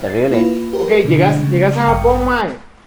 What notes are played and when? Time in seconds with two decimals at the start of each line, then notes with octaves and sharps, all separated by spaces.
0.06 A6 C7
0.31 A#3 E4 F4 B4
0.73 G4 A#4 B4
1.04 B2 D3 D4
1.39 C#3 G#3
1.87 A1 G2 G5 D#6 C#7